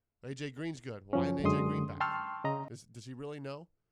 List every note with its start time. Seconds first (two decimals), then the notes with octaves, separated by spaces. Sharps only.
1.13 F#2 F3 C#4
1.44 F#2 D3 G#3 C6 D#6
2.00 G5 A5 C6 C#6 E6 F6
2.44 C#3 D#5 A#5